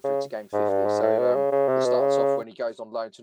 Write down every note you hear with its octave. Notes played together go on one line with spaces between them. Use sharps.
C#3
G#2
G2
G#2
A2
B2
C#3
C#3
C3
B2
C#3